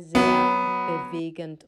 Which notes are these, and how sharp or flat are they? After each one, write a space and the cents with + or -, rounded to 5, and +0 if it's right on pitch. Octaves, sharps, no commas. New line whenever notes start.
F#3 +0 B3 +0